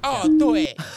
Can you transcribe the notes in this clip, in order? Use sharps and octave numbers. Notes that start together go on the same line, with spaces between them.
D#4